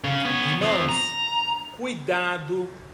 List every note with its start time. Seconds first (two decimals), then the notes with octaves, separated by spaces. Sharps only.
0.04 C#3 C#4
0.25 B3 C#5
0.62 F3 C4
0.89 A#5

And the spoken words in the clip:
Irmãos, cuidado